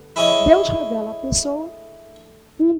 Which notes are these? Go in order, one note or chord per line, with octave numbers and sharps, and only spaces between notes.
E4 G#4 C#5 D#5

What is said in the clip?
Deus revela à pessoa um